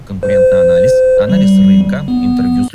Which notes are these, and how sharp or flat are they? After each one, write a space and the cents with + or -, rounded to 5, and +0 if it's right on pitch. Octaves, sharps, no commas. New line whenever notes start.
C5 -25
G3 -20
B3 +0